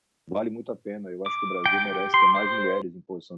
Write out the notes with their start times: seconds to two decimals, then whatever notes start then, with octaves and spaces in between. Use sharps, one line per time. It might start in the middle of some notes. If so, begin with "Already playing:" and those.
1.26 D6
1.66 G5
1.85 G4
2.14 C6
2.36 C5